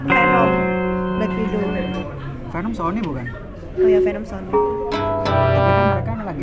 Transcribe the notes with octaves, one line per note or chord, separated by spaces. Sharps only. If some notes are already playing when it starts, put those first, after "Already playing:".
F#3 C5
F#4
C#4 G#4 A#5
G2 E4 B4
F#2 B2 E3 G3 E4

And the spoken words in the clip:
Black Venom. Black Widow Venom Sony bukan? oh ya Venom Sony Tapi kan mereka lagi